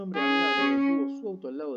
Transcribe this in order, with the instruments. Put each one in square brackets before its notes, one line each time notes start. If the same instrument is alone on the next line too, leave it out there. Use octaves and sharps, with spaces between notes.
[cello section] C#4 [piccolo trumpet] G#4
[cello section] C#4